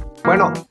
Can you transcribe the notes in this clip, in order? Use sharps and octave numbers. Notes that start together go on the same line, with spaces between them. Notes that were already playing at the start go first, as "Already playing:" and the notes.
E3 F#3 A#3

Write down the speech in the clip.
Bueno,